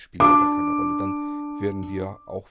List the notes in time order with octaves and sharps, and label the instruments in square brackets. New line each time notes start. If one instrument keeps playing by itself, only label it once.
[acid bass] D4 [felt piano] D6